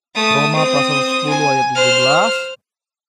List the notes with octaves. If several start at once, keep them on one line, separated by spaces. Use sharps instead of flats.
A3 D#6
C4 D#6
G#5
C5 F6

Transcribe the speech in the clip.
Roma pasal 10 ayat 17,